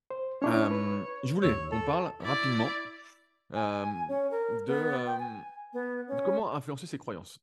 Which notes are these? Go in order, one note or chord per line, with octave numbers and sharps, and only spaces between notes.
C5
C#4 D4 E4 C#5
B4
D#2 C#5 E6
A4
E4 D5
G#5
C#4
A#4
B3
G5
G#5
B3
C#4